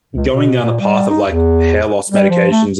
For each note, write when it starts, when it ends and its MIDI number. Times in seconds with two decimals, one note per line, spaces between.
0.16 0.26 37
0.32 0.60 47
0.62 0.79 46
0.80 1.09 55
1.10 1.21 63
1.27 1.80 40
2.10 2.29 55
2.30 2.48 53
2.51 2.63 57